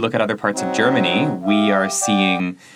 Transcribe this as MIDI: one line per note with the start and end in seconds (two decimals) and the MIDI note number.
0.55 1.35 54
0.55 1.35 60
0.55 1.35 63
1.43 1.92 67
1.43 1.92 76
1.43 1.92 77
2.00 2.37 74
2.00 2.37 78
2.00 2.37 79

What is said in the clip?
look at other parts of Germany, we are seeing